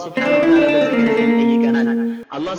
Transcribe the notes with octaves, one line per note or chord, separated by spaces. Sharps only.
C4
D4
E4
D4
D4
C4
A#3
A3
A#3